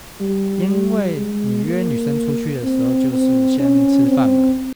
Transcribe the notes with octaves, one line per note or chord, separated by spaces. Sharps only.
G3
G3
G#3
A#3
C4
C4
C#4
C4